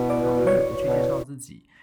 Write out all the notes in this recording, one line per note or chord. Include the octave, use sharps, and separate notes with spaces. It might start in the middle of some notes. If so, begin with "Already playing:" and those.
Already playing: B2 E4 F#4 B4
D5
C#5
B2